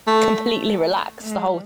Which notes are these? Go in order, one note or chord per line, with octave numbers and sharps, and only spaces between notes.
A3